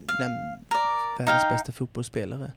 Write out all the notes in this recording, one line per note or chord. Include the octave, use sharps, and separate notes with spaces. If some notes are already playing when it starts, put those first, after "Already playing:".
F5
A#4 D5
D#4 F5 G5